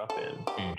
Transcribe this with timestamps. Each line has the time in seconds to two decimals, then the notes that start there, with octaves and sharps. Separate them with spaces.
0.10 A4
0.47 G4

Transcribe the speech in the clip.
up in. Mm.